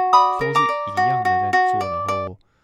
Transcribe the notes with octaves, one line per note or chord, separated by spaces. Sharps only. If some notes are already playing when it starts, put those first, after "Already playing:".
Already playing: F#4
D5 B5 D#6
A#4
A#5 D6
D5
F#4
F#4
F#4
D5
D5